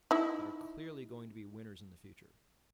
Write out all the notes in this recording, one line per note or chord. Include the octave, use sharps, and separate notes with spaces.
D#4 E4